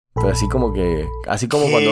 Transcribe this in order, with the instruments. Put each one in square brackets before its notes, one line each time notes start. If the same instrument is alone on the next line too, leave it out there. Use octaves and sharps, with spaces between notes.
[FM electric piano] A#1 A4 B5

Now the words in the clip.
Pero así como que, así como cuando...